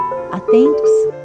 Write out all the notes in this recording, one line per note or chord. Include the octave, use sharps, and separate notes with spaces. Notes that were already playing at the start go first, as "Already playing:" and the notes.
Already playing: F#4 B5
C5
F#4
A4
F#4
A4